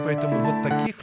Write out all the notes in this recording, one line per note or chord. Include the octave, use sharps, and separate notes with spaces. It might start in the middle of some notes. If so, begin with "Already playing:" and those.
Already playing: D3 D5
E5
A3 E4
A5
D3 F#5